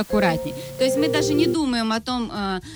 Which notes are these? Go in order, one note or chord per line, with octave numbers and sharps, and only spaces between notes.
F3 C5
A#3
C#3
C#3
G3 C5
A#2 A#4
G3 G4
G3 F4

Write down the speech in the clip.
аккуратней. То есть мы даже не думаем о том, э,